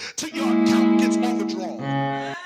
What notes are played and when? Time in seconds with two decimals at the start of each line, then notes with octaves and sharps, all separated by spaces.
0.34 G#3 A#3 E4
1.80 C#3